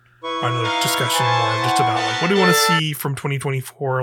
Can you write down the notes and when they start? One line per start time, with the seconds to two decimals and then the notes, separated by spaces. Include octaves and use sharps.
0.23 E4 B4 C#6
0.64 D#4 F5 A#5
1.13 C5 G#5 A5
1.62 F#5
1.94 B3 A#4 A5
2.36 D4 A4 A5